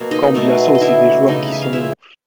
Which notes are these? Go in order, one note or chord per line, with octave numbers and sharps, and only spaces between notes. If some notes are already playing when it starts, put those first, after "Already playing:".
Already playing: B2 F#3 A#3
D#4 D#5
B2 F#3 A3
D#5
D3 F#3 B3 E4 E5
C#3 E3 A3 D#4 D#5
E5
F5
C#3 F3 G#3 E4 E5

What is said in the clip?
Cambiaso. C'est des joueurs qui sont,